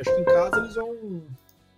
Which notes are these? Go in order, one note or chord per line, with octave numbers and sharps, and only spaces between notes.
C5
C5
F6